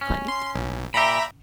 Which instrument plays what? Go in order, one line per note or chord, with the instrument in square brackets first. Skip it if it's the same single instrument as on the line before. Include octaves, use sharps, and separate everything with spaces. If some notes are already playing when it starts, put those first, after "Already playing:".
[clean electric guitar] C#4
[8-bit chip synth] C6
B1
[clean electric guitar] A#2 G4 [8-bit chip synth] E5 A#5 B5